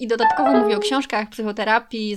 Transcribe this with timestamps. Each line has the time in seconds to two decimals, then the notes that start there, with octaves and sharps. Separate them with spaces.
0.23 A5
0.30 F#5
0.38 G5
0.46 E5
0.54 G#4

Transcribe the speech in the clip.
I dodatkowo mówi o książkach, psychoterapii.